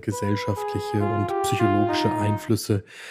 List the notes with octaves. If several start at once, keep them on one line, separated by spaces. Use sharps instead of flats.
B4
G#4
F4
G4
F4
D#4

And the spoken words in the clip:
gesellschaftliche und psychologische Einflüsse